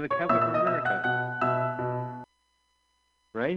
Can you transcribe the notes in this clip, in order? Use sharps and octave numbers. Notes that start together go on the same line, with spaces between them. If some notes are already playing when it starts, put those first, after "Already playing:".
C#5 C#6
A#2 E5 E6
E5 E6
D#5 D#6
B2 E5 E6
F#5 F#6
B2 F#5 F#6
B2 E5 E6
B2